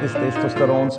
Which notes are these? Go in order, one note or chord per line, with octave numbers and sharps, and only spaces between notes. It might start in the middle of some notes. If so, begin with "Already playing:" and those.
Already playing: A#2
D4
D#4
A2 F4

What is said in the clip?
des Testosterons